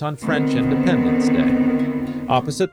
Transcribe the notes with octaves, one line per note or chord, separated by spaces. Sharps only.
D3 D#3 B3 C4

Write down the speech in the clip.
on French Independence Day. Opposite